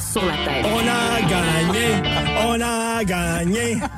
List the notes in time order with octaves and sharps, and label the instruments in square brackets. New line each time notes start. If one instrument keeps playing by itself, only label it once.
[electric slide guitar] E3 [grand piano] G3
[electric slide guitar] D3 [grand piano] F4
[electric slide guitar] C3
[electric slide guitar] D3 [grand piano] E3
[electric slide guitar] D3
[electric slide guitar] C3 [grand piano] G3
[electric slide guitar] D3
[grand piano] G4
[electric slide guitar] C3
[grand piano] A#2
[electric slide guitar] D3
[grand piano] F3 [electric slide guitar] A3
[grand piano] G4
[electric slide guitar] A#3
[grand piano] D3
[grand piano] A3 [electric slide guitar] D4
[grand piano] D3 [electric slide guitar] D4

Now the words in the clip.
sur la tête. On a gagné! On a gagné!